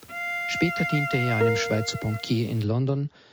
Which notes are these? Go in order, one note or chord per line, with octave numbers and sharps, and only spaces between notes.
F5
A#4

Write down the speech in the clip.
Später diente er einem Schweizer Bankier in London,